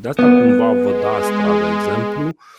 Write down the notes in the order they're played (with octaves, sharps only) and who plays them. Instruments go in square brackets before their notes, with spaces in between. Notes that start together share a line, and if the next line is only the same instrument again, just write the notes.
[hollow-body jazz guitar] B3
[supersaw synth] G#3